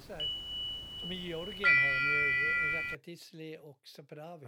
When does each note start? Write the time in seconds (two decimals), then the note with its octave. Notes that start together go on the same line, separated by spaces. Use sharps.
0.20 F#7
1.64 F6 B6 D7 D#7